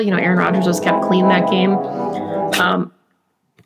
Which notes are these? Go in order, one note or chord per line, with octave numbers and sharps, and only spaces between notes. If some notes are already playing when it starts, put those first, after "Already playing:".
C#3 E3 A3
E2
C#3 E3 A3
G#2
E3 G#3 C4 E4
G#2
E3 G#3 C4 E4
C#3
E3 G3 B3
C#3
E3 G3 B3
G#2
E3 G3
G#2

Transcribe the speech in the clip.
You know, Aaron Rodgers was kept clean that game. Um,